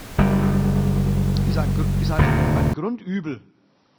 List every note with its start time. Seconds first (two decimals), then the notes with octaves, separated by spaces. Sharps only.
0.18 F#1 G3
2.18 D#1 D2 G2 C3